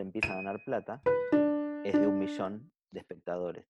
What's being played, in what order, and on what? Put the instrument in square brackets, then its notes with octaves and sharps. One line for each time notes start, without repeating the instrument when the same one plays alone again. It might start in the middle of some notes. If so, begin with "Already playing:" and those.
[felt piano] D#7
B4
D4
D4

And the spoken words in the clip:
empieza a ganar plata, es de un millón de espectadores.